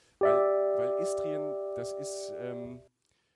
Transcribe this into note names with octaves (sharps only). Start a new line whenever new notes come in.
G4 D5 E5